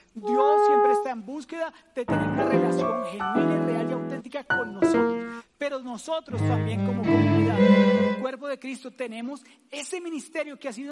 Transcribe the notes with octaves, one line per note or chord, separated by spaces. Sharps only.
G#4
B1 G#2 D#3 D4 D#5 F#6
B3 E4 G4 G#4 D5
F3 G3 B3 D4 C5
C5 C#5 E5 C#6 D6
F#5 A5 D6 E6 F#6
E3 F#3 G#3 B3 D4 E4
F#6
E4
A#3
G#2 D#3
G3
G#2 D3 D#3 E4
G3 G#3 B4 C5